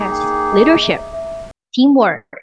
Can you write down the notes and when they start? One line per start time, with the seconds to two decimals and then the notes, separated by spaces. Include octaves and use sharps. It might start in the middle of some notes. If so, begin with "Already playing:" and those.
Already playing: A#3 D#4 G#4
0.12 G5
0.32 G5
0.52 D#5
0.83 E5
1.13 E5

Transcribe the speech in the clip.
as leadership, teamwork,